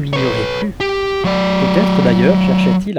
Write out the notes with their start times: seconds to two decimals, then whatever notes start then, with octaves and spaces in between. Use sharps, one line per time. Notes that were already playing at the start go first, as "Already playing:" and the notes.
0.13 B4 C#5
0.80 G4
1.24 F#3 D5